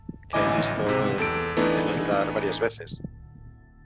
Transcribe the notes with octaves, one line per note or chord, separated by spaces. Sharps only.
A1 D2 E4 D#5 G#5 D6
G#2 C3
E2 A4 D7
E3 A3 B3 D4 D#4